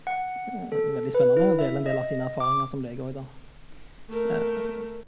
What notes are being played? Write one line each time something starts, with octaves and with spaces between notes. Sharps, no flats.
F#5
A4
B4
E4
E5
D#5
D6
A3 A#4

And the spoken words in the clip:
eh, Veldig spennende. Og deler en del av sine erfaringer som lege òg, da. Eh,